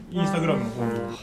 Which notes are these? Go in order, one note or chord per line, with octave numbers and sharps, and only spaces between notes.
G3
G3
A#2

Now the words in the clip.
インスタグラムの方に